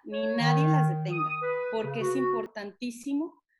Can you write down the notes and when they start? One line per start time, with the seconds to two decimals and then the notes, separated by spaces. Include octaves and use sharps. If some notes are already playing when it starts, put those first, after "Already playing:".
0.12 C#5
0.40 D#3
1.12 D#6
1.43 B4
1.84 C#3
2.01 F#4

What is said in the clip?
ni nadie las detenga porque es importantísimo